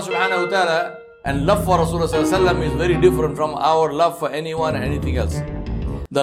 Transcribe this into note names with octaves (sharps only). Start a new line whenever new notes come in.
A#4
A1 F2
D#4 F#4 G#5
C2 B2 D3 F#4 A#4
A#4
D#3 C4 F#4
C3
G#2
D2
D#2
D#2
D3
F#1
A1
C#2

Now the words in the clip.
subhanahu wa ta'ala and love for Rasulullah is very different from our love for anyone and anything else. The